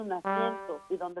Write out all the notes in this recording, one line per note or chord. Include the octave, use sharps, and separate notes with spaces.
G3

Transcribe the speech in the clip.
un asiento y donde